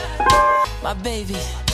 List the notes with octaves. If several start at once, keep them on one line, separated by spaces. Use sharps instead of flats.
G#5
C5
D5